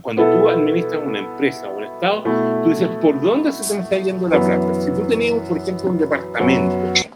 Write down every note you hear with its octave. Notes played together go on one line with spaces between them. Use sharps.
B2 B3 E4 A4
B2 A3 E4
F#2 E3 B3
F#2 F#3 B3 F#4